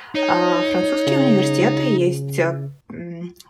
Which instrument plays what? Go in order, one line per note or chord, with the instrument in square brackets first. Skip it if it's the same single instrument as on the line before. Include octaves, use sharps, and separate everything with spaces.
[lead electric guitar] D#4 [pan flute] C#5
[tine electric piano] C#3